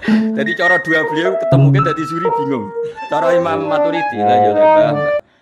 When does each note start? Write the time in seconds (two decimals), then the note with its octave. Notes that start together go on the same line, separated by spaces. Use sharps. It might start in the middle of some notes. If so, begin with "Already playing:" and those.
0.08 A3
0.46 A#6
1.03 A#4
1.25 E5
1.52 C#3
1.79 E6
2.25 A#4
2.96 A5
3.19 C4
3.38 G2
3.64 D4
3.95 G#5
4.09 G#2
4.51 D#4
4.77 D3
4.93 D5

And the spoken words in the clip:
Dadi cara dua beliau ketemu ke dadi suri bingung. Cara Imam Maturiti lah yo le Mbah, Mbah.